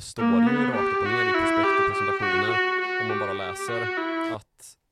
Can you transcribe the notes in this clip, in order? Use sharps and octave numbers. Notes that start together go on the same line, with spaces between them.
A#3
B3
G4
F#4
E4
G4
G4
F#4
F#4
F#4
G4
G4
F#4
E4